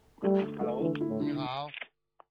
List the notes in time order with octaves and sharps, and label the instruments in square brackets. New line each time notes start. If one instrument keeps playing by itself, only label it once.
[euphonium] G3 [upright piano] A3
[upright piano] D3
A3
[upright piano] D3 [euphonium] E3
[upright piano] E4
[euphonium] A2
[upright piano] D3